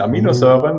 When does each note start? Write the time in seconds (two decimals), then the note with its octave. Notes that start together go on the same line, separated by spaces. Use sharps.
0.13 A2
0.25 B2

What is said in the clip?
Aminosäuren,